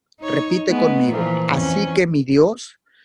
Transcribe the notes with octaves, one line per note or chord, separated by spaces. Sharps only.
D#4 C#5
G#3 A3 B3
A#2 E3 F3
F2 C#4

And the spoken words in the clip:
Repite conmigo, así que mi Dios